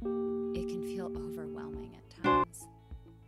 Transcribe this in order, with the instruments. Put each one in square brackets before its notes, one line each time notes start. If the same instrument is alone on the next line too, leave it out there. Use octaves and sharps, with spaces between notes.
[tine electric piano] A#3 G4
[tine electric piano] B2 F#4 G#5 [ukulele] D4 C5